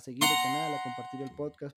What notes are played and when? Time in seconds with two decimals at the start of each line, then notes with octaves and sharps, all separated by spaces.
0.21 F#5 A#5 C6